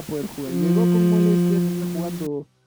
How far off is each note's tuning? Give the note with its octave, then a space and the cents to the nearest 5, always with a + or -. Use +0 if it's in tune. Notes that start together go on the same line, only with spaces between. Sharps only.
F3 +5